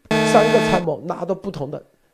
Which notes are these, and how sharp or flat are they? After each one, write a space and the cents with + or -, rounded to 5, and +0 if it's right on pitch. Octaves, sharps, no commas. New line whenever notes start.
D#3 -5 A3 +0 A5 -45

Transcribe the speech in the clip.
三个参谋拿到不同的，